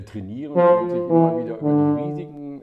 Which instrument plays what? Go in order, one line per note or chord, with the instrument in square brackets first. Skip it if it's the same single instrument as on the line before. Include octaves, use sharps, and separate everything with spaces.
[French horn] F3
E3
D3